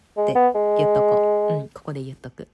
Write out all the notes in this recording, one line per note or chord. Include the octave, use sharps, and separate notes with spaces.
G#3
B3
G#3